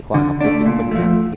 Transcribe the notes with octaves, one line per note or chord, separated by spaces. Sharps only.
D3
A3 D4
A#2
F3 A3